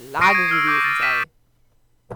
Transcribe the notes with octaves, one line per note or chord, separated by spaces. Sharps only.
C#6 D#6 A#6 C7 D7 D#7
G#6 D#7
E6 F6 G#6 C7
C#6 D6 G6
A6
E6 F6 B6 D#7 E7